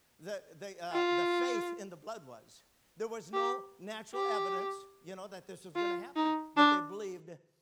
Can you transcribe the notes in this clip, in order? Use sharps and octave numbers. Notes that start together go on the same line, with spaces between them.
F4
G4
G4
F4
D#4
D4